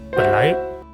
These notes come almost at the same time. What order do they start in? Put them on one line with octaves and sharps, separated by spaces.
C5 F#4 E5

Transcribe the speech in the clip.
本来